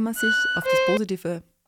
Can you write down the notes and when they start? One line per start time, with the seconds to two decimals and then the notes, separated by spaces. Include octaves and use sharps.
0.18 F#6
0.64 C5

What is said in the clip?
man sich auf das Positive